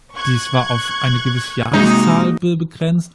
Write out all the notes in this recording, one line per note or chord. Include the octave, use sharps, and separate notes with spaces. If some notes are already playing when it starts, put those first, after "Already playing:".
C#6 F#6 G#6
C3 G#3 A#3 D#4 F#4